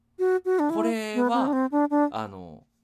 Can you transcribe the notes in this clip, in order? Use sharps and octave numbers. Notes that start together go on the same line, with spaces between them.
F#4
F#4
D4
E4
B3
C4
D4
C4
D4
D4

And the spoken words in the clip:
これはあの